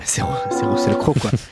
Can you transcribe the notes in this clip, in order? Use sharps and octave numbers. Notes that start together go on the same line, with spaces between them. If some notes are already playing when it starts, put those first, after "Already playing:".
B4 G5
B3 C#4 F4